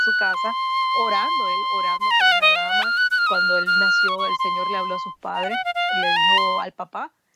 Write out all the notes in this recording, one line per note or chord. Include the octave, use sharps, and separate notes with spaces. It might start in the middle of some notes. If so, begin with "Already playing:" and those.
Already playing: F#6
C6
C6
A#5
F#5
F5
D#5
F5
F#5
F6
F#6
F#6
F6
D#6
F6
F6
C#6
C#6
C6
C6
A#5
F#5
F5
F#5
F5
F5
F#5
G#5
A#5
C6